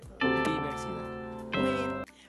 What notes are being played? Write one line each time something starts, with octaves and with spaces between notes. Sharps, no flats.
D2 C3 A3 C4 A4 D5
G1 G2 G3 C4 C5 E5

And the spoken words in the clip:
todo. Diversidad. Muy bien.